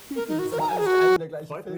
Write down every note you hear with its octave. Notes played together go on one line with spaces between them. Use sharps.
A#4
D#4
F#4
A#4
A#5
G#5
G#4
F#4